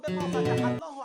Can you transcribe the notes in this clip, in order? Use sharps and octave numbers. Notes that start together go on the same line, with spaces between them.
F#3
F3
D3
B2
B2